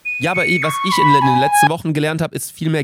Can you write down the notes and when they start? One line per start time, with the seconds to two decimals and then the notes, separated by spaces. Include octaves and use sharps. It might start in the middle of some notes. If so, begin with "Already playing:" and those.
0.05 D#7
0.34 C#7
0.63 C#6
0.92 B5
1.22 G#5
1.51 G#5